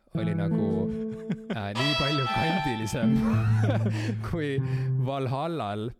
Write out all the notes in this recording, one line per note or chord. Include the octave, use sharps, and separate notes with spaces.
E3
A3
E5
G5 A5
A3
A2
C3